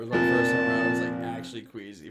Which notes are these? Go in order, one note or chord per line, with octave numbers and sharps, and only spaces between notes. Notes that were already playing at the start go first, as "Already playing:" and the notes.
F1 A#2 F3 C4 A5